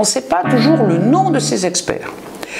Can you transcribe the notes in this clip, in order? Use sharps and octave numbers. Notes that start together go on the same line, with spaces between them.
D3 A3 C#4 D#4 F#4